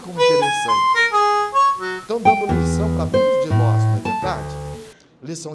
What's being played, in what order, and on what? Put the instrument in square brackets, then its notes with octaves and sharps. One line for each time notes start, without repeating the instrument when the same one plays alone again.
[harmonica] B4
G#5
C6
A#4
G#4
C#5
F#3
[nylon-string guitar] G5
E2
C5
A2
A5
D2